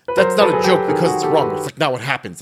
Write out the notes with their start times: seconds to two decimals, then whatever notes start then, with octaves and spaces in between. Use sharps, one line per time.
0.08 B4
0.17 F#3 A#4 C5
0.40 A4 B4
0.53 F#3 G#4
0.64 G4 A4
0.88 D#3 G#4 A#4
1.06 F#4 G#4
1.23 D#3 G4 A4
1.41 A4 B4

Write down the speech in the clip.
that's not a joke because it's wrong. It's like not what happens.